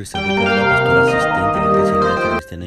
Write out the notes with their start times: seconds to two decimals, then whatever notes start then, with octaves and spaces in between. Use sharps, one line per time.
0.14 G3 G5
0.30 G5
0.37 A#3
0.46 F5
0.61 C3
0.85 D#3
1.07 D#3 D#5
1.31 A#3
1.54 G3
1.77 A#3
2.00 F3 C5
2.17 G5
2.24 A3